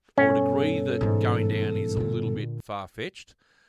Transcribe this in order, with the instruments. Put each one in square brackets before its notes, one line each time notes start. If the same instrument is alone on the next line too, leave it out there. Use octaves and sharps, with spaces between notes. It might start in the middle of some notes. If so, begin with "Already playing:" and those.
[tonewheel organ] G2 B2 [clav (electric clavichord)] C#4 [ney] A4
[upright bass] G#2 E3
A#2 D3